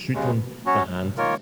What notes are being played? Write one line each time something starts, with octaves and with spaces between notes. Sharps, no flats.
D#2 C#3 G#3
F#3 C#4 F#4 C#5
D#3 A#3 F4 A#4 C#5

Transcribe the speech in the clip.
Schütteln der Hand,